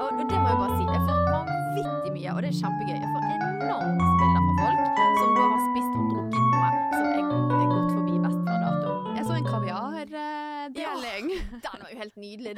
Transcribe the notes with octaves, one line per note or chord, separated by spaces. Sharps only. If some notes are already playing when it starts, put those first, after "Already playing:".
Already playing: A4
B3
F#2 A4
B3 B4
F2 A4
F2 C#5
F2 D5
C#3 F#5
D3 F5
D3
C#4 D5
D3
F3
D3
G#3 G#5
D3
D3 A5
G#3 G#5
D3 F#5
C#4 F5
F3 F#5
F2 C#6
F2 B5
D3
C#4 A5
C#4
G#3 B5
G#3 C#6
B3 B5
B3
B3
A2
A3
B2 C#6
C#4 A5
C#4
D4 F#5
F5
D4
D5
B2 C#5
D4 B4
F3 C#5
D4
F3
F3
A3 F5
D3 D5
F#3 B4
A3 A4
B2 B4
G#3 C#5